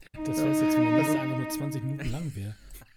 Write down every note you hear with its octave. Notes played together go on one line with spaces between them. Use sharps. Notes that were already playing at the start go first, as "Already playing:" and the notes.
D#4